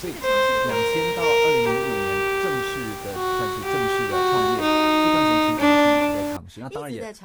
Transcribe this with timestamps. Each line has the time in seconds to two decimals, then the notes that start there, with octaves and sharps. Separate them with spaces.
0.23 C5
0.72 A#4
1.20 A#4
1.69 G4
3.15 F#4
3.64 G4
4.13 F#4
4.61 D#4
5.59 D4